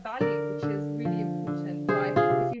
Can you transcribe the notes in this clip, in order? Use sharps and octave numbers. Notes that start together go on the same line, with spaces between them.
D3 A#4 D5
D3
F3
D3
C3 G#4 C5
F4 G#4
C3